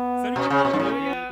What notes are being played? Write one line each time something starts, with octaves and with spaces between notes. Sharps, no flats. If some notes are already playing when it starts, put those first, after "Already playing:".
Already playing: B3
B2 C#4
C#3
B2
G2
A2